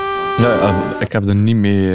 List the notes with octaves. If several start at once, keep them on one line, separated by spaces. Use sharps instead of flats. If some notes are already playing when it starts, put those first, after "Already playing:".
Already playing: G4
F2
F2
D4
B2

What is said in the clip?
Ja, ja, ik heb er niet mee...